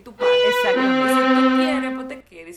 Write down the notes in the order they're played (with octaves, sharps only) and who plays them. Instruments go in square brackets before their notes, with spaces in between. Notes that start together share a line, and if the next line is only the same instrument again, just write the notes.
[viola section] B4
C4